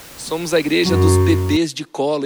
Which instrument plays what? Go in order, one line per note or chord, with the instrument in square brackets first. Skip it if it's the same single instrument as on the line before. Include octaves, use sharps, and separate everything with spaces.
[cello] F#2 [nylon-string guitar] F#3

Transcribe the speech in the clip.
somos a igreja dos bebês de colo.